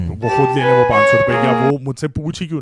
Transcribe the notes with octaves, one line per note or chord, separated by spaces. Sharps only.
G4 A5
B4 G#5
C#5
A#3 G#4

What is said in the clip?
وہ خود لے لیں وہ پانچ سو روپئے یا وہ مجھ سے پوچھ ہی کیوں